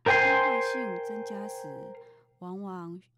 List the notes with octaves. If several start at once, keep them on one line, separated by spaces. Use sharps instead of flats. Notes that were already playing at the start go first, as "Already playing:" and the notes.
A#4 C5 G5 G#5 C6